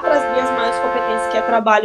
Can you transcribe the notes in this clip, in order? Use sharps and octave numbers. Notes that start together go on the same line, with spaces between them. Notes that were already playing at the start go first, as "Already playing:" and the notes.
F4 A4 C5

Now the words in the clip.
para as minhas maiores competências, que é trabalho